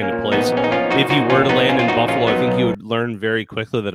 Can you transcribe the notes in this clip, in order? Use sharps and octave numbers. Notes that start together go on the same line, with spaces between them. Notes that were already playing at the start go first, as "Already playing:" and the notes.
Already playing: A#3 C#4
A#2
A#1 B3 D#4
A#1 C#4
D#4
F3 C#4 F4
A#2 D#4 F#4
A#2 D#4 F#4
A#1 C#4 F4
A#1 B3 D#4
A#1 C#4 F4
F4
A#1 D#4 F#4
A#1 C#4 F4
F#3 B3 D#4
B1